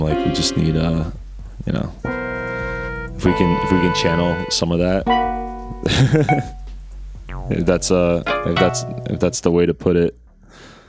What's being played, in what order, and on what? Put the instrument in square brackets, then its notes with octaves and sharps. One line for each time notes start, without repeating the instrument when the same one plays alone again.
[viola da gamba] C4 C#4 G4 [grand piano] F4
[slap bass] B1 E3 B3 [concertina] A#4 [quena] C5
[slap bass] G1 C#3 [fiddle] A4 [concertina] B4 F#6 [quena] B5
[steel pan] A#3 B5 [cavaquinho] F#4 B4
[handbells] F#5
[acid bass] F#1
[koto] F4 G#4 D5
[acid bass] B2 [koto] F#4 E5 F#5